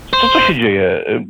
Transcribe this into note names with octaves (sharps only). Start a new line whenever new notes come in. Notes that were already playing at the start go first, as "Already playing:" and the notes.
C5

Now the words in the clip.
co, co się dzieje?